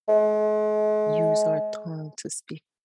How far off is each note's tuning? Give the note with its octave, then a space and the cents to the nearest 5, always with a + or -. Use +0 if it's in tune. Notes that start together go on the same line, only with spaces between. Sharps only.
G#3 +40